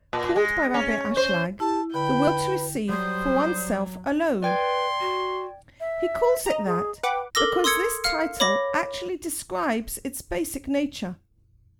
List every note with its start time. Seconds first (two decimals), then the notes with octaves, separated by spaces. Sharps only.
0.13 A#2
0.36 G#3
0.74 C#4
1.17 C5
1.60 E4 G4 A5
1.94 D3 B4 G5 B5
2.89 F#3 G3 C5 D#6
4.43 B4 D5 G5 C6 G#6
5.00 F#4
5.80 E5
6.46 D#5 A#5
6.66 G#4
7.03 B4 F#5 G5 D6
7.35 A4 A#4 D6 E6 A#6
7.64 C6 D#6 E6 G#6 C#7
8.04 F5 F6 C#7
8.40 C#5 B5 D6 A#6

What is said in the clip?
called by Rabbi Ashlag the will to receive for oneself alone. He calls it that because this title actually describes its basic nature.